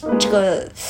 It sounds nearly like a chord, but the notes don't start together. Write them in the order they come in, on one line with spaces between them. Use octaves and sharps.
D#4 A#3 B4 G#3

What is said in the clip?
这个